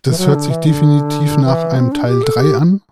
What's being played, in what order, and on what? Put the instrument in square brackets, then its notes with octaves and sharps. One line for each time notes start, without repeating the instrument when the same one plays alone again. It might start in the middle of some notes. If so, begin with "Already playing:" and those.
[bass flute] E3
F#3
D3
E3
D3
E3
C4
D4
G4
A4
G4